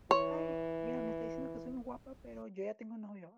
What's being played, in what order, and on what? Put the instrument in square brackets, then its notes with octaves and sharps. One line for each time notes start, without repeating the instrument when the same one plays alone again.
[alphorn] E3 [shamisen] C#5